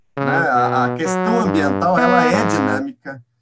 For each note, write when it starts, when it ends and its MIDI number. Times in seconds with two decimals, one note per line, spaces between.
0.17 0.40 49
0.55 0.95 47
1.05 1.41 54
1.44 1.83 43
1.97 2.31 59
2.33 2.75 44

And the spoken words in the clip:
Né? A, a questão ambiental ela é dinâmica.